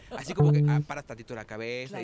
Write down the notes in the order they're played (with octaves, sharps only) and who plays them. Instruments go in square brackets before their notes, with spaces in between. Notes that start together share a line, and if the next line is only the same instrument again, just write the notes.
[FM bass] D3